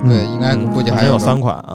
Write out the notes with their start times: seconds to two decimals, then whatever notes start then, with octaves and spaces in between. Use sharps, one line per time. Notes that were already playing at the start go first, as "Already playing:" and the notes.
Already playing: G#2 D#3 C#4 D#4
0.12 F4
0.38 A#3
0.66 G#3
0.94 A#3
1.15 G#3
1.21 A#3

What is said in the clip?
对，应该嗯估计还个三款啊。